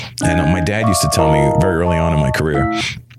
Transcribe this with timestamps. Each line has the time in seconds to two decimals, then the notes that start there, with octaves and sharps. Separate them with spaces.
0.21 C#4 D#4 D#5 G#5 G6 G#6
0.81 D5 E5 F5 C#6 D6
1.18 E4 A#4 D#5 F5 A5 A#5
1.85 D#5 A5 C#6
2.53 A3 E4 F5 E6 B6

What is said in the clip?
and my dad used to tell me very early on in my career,